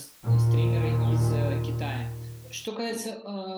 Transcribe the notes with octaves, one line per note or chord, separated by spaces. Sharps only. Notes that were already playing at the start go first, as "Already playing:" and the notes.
D#2 A#2